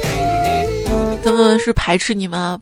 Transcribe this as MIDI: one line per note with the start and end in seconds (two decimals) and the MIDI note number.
0.17 0.64 77
0.87 1.13 57
1.24 1.62 70